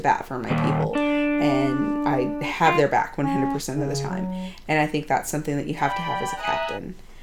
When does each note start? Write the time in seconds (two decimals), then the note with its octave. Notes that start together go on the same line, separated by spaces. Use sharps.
0.50 D#2 A#2
0.95 D4
2.66 F4
3.23 C#4
3.74 C#3
4.10 F#3
5.77 D5 G5 B5
6.39 E5 G#5 A#5 D#6 F#6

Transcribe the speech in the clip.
bat for my people and I have their back 100% of the time. And I think that's something that you have to have as a captain.